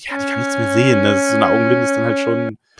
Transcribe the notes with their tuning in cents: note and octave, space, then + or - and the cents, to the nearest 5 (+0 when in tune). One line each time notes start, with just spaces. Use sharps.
C#4 +0